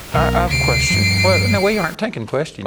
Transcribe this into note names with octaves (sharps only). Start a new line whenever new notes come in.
B1 B2 A#4
D2 C3 C7 D7
G2 F3